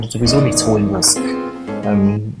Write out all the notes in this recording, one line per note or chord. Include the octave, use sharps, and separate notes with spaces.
E2 A2 D#4 A#4 D5 D#5
B3 C4 F4 G#4
G#2 C#4 A4
G#3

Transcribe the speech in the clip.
du sowieso nichts holen wirst. Ähm,